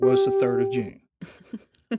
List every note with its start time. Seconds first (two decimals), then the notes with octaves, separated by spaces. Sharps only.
0.02 G4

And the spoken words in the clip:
was the 3rd of June.